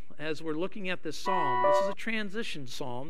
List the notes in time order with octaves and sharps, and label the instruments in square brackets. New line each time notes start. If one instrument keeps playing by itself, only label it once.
[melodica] F#4 B5
[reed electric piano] D5